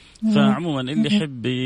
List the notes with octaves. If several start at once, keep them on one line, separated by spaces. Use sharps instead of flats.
A3
G#3
A3
G#3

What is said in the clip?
فعموما اللي يحب